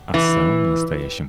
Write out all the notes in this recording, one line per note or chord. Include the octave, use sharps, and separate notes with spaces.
E3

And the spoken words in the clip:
о самом настоящем